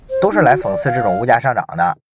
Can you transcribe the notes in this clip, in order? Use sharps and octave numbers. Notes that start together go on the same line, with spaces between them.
C5
D#4
F#4
D5
F5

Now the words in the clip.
都是来讽刺这种物价上涨的，